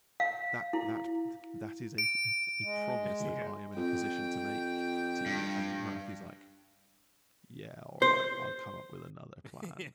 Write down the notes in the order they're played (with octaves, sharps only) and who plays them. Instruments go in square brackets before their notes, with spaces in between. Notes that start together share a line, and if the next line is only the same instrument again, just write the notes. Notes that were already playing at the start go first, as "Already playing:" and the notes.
[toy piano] F5
E4
[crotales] D7
[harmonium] G#3
[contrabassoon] F2 [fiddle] G5
[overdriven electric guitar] G2
[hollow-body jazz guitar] C5